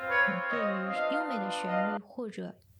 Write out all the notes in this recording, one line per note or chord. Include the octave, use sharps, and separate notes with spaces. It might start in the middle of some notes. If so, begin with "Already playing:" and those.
Already playing: C4 F4
B4 C#5
C#5 D#5
B3 D4 F4 D#5 F5
D#5 F5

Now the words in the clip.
啊，对于优美的旋律或者。”